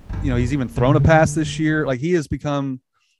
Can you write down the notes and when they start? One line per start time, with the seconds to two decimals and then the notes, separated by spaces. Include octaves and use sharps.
0.09 G1 F2
0.40 A#3
0.76 C3 B3
0.96 D3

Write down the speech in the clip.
you know, he's even thrown a pass this year. Like he has become